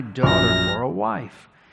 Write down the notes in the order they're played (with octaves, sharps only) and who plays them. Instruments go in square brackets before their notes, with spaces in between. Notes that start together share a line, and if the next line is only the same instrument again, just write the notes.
[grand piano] A#1 F#2 [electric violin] F6 A#6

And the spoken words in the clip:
daughter, for a wife.